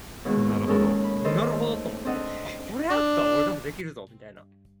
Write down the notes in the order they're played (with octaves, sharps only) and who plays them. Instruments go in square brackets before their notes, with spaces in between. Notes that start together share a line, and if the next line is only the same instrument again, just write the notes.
[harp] D#2 B2 G#3
G#3 C#4 A4 A#4
B5
D#3 A4 A#4 C5 D#5
A3
C4 D4 A4 D#5 F#5
[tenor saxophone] D4